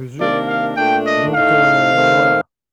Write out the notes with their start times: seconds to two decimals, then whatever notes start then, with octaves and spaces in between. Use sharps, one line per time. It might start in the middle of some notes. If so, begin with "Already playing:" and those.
0.18 C3 D#3 A#3 D4 D5
0.47 F5
0.76 A#2 A3 D4 G5
1.05 D#5
1.34 A2 A3 D#4 F5
1.93 D#3 A3 C4